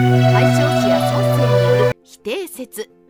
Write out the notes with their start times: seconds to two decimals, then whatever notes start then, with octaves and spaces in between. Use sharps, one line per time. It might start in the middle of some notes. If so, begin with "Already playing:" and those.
Already playing: B2 F#5
0.09 E5
0.91 B2 D5
1.31 B4